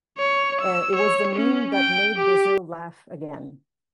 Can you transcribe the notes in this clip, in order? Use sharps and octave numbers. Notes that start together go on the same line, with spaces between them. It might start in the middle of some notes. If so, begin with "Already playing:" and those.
C#5
E6
C#5
C#4
G5
G4